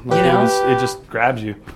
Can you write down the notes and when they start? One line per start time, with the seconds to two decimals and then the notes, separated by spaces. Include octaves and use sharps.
0.11 G4 B4